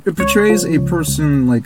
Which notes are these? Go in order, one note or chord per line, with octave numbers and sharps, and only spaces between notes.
C#2 C#5
F3
C#2
C#2